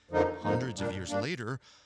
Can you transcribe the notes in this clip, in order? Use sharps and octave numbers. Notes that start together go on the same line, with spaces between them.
F2 D3 F3 A#3 D#4
F2 D3 F3 A#3 D#4
A#2 G3 A#3 D4
G3 A#3 D4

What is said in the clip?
Hundreds of years later,